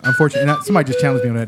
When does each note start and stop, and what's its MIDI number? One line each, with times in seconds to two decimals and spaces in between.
0.04 0.25 90
0.33 0.44 73
0.47 0.61 86
0.66 0.81 68
0.90 1.25 71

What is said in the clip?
Unfortunately, and I- somebody just challenged me on that.